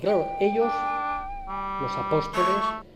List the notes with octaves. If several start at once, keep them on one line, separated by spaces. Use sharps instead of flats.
G5
D4
G3
A3 C#6